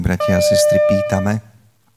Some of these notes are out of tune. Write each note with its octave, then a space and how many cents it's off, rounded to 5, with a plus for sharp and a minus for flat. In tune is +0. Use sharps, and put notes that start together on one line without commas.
D5 +35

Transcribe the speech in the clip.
bratia a sestry, pýtame,